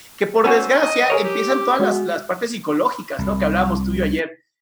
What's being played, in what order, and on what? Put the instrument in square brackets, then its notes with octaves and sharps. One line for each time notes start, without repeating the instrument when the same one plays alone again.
[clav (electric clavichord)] B3 C#4 F#4 [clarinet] C5 [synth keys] E6 F#6 D#7
[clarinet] D#5
[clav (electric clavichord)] G#4 A#4 C#5
[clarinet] G4
[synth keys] G#3 F#4 [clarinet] B3
[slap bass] C2